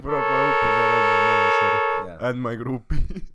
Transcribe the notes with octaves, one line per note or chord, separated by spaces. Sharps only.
A4 A#4 C#5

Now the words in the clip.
brought my opener and my manager Jaa. and my groupie.